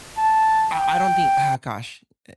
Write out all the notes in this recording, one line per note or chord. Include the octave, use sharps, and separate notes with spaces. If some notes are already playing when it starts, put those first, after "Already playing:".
A5
G5